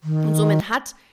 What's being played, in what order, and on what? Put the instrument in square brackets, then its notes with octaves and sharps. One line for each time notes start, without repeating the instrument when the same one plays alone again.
[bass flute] D#3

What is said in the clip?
Und somit hat